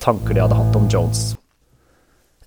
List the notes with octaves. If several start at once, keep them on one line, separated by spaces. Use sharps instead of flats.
A1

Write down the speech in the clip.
tanker de hadde hatt om Jones.